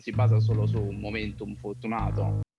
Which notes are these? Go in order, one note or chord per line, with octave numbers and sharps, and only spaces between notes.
A2 C#3
A1 C4
C#2 F#2
B2
G#1